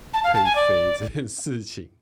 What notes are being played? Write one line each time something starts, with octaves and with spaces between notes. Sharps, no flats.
A5
F5
A5
G#5
D5